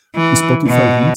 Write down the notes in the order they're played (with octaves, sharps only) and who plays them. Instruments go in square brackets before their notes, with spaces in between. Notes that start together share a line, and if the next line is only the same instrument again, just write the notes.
[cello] E3
B2